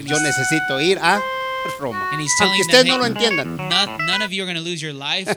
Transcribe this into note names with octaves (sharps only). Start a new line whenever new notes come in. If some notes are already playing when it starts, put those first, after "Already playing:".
F#5
C5
F#4
B5
F#4
C2
G#3
C#5
E2
F#3
G4
A2
E5
B4